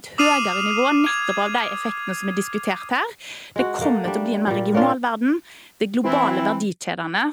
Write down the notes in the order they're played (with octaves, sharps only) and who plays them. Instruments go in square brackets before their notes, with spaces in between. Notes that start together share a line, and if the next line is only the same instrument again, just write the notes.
[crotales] D6 D#6 F6 C7 D#7 F7
G#6
[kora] G#3 F#4
A3 A#3
G3 D4
A#2 G3
A#3 C#4 D4 F4
[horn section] E3 C4 [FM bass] E4